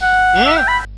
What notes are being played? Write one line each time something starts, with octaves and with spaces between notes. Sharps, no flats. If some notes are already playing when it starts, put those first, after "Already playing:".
F#5
E5
G5
B5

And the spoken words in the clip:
Mm?